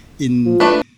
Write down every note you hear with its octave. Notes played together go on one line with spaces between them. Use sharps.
F3
A3 D4 B4